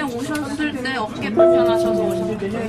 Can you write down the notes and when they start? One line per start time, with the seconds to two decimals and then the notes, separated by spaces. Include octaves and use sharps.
1.37 F4 E5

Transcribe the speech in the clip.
오셨을 때 어깨 불편하셔서 오셨던